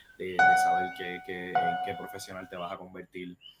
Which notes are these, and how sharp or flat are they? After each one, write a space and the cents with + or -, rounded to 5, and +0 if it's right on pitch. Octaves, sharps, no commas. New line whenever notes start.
F#5 +10
F#5 -20